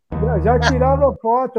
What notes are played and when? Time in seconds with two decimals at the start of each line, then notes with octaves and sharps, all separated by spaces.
0.12 D#2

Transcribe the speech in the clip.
Já, já tirava foto.